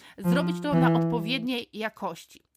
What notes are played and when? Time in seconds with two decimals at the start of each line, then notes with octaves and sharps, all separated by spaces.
0.25 F3
0.72 E3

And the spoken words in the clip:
zrobić to na odpowiedniej jakości.